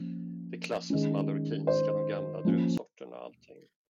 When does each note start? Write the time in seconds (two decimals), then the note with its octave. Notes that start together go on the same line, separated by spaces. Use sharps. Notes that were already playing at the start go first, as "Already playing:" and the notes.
Already playing: F3 A#3 C#4
0.90 D#3 G#3 C#4
1.67 C5
2.45 F3 A#3 C#4